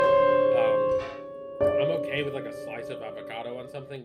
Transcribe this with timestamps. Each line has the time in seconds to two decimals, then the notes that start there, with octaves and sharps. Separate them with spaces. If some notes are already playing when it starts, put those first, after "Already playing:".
Already playing: C5 C#5
1.61 D5